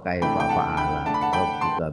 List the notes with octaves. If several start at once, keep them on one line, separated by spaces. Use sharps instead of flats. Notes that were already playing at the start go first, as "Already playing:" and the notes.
C3 E3 A3 D4 G5 B5
G5
F#5 A5
G5 B5
D3 A3 D4 A5
B5
F#5 A5
G5 B5
A5 C6